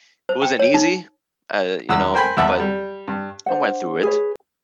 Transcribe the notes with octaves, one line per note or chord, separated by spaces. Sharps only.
C5
G5
C#5
D#4
E2 D#3 F#5 E6
A#4 C5 G5 G#5 B5
E2 B3 E5 F#5 A5
G3
G2
D4 C5 F#5
G#4 B4 C#5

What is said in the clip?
it wasn't easy, uh, you know, but I went through it,